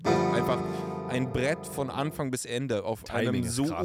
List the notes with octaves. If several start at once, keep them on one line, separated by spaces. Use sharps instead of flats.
F#2 D3 F3 G3 A3 B3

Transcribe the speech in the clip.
einfach ein Brett von Anfang bis Ende auf Timing einem so krass.